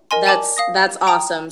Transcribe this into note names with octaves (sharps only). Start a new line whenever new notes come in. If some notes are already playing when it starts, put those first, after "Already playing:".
A#4 D#5 G#5 C6
D5 G#5 A5 D6 F#7
F5 D#6 A#6
G5 A#5 D#6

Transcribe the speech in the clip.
That's that's awesome.